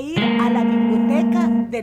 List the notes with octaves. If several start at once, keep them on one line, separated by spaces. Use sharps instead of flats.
G#3 A#3